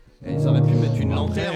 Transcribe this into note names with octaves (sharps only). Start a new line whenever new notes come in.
G1 A#2 D3 D#3 A#3 C#4
F2 A2 G#3